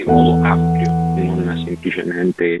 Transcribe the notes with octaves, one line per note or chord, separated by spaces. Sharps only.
E2 A4 F#5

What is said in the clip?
in modo ampio, non semplicemente